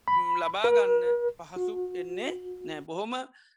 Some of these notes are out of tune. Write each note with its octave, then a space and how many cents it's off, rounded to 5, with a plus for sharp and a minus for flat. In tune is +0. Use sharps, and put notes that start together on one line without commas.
B5 +5
A#4 +45
F#4 -35